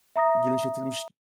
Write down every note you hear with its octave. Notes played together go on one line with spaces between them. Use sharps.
E5 A#5 D#6 A#6